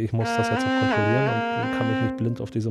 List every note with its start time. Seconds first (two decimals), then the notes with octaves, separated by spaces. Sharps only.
0.22 A#3
0.57 C4
0.92 G#3
1.27 A#3
1.63 C4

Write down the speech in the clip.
ich muss das jetzt auch kontrollieren und kann mich nicht blind auf diese